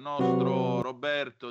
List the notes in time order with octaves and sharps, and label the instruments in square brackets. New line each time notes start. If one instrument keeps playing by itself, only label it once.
[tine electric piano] C3 F#3 C4 F#4 B4